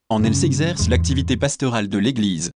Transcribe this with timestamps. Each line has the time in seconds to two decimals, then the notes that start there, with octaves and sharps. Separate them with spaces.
0.20 G2 C#3
0.79 E2 G#2 G#3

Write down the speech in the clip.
En elle s'exerce l'activité pastorale de l'Église.